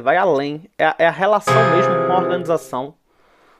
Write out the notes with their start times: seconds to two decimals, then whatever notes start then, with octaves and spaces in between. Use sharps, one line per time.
1.47 C3 E3 F3 G#4